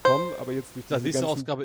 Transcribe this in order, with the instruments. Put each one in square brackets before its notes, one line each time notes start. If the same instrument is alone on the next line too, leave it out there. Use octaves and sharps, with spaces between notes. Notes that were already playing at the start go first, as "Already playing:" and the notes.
[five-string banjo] C5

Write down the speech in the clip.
kommen, aber jetzt durch die nächste Ausgabe